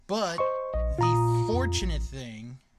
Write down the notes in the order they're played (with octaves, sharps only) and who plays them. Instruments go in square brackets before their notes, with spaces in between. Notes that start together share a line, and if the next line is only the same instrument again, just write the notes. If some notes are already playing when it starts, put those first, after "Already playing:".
[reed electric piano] C5 D#5 C#6
[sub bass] A#1 [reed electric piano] D#5
[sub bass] A#2 [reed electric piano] F4 A#5 D#6
[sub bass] F2
A1